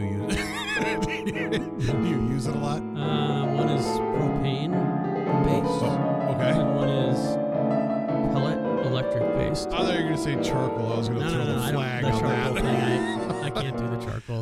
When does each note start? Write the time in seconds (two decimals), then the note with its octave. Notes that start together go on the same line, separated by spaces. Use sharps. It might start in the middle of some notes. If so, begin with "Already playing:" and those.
Already playing: G#2 E3 G#3 A4
0.20 G#2 E3 G#3
0.76 G#2 E3 G#3 A4
1.32 G#2 E3 G#3
1.88 A2 F#3 A#3 G#4
2.45 A2 F#3 A#3
3.02 A2 F#3 A#3 G4
3.15 F#4
3.29 G#4
3.44 F4
3.57 A2 F#3 A#3 F4
3.72 G#4
3.85 A4
4.00 G4
4.14 D2 C#3 F3 G#3 G#4
4.70 D2 C#3 F3 G#3
5.04 G4
5.16 G#4
5.26 D2 C#3 F3 G#3 A4
5.45 A#4
5.64 B4
5.83 D2 C#3 F3 G#3 C#5
6.02 D#5
6.20 E5
6.39 D2 C#3 E3 A3 D#5
6.54 D5
6.68 C#5
6.81 C5
6.96 D2 C#3 E3 A3 C#5
7.24 D5
7.52 D2 C#3 E3 A3 D#5
7.71 E5
7.90 E5
8.08 D2 C#3 E3 A3 E5
8.37 C5
8.65 G#2 E3 G3 A#3 B4
8.77 C5
8.83 C#5
9.02 D5
9.21 G#2 E3 G3 A#3 G#4
9.49 F#4
9.77 G#2 E3 G3 A#3 F4
10.05 E4
10.33 G#2 E3 G3 A#3 D#4
10.48 A4
10.62 A#4
10.76 A#4
10.90 A2 F#3 A#3
11.46 A2 F#3 A#3
12.03 A2 F#3 A#3 A4
12.31 G#4
12.59 A2 F#3 A#3 G4
12.69 F4
12.73 F#4
12.87 E4
13.02 F#4
13.15 A#2 F#3 A#3 F#4
13.71 A#2 F#3 A#3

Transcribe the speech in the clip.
use? It? Do you use it a lot? Uh, one is propane based, Oh, oh, okay. and one is pellet electric based. I thought you were going to say charcoal. I was going to No, throw no, no, the I flag The on charcoal that. thing, I, I can't do the charcoal.